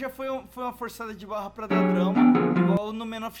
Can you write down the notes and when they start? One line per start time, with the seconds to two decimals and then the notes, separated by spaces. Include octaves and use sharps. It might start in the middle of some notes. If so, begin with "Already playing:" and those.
1.70 F#3 D4 G4 G#4 C#5
2.15 E2 B3 D4 F#5 G5
2.35 E2 D3 F3 A#3 G#4 F#5
2.56 F3 G3 F4